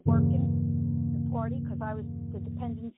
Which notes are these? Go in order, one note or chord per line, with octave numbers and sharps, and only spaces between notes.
E2 G2 C#3 E3 A#3